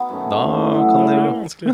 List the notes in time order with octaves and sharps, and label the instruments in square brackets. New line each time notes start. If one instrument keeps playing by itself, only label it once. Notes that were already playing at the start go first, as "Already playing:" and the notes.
Already playing: [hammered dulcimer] B3 D#4 F#4
F#2 D#3 A3 C#4
F#2 E3 A3
A2 F#3 B3 E4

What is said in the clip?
da kan da det jo vanskelig.